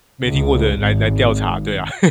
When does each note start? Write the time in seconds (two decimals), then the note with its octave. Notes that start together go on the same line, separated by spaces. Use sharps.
0.25 C#2
0.80 G#1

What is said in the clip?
没听过的人来来调查，对啊，